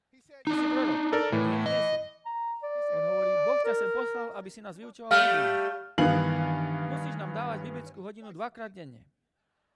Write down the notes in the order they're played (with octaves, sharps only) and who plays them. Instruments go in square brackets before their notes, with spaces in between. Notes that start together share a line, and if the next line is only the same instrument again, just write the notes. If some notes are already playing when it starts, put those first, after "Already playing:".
[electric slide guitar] D4 D#4
[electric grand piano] A4 A#4 D5
[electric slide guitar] A2 [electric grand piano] E3
[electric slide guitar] D#5
[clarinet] A#5
D5
A#4
[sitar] G3 A3 [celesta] F5 F6
[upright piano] G2 D#3 E3 B3 F5 F#7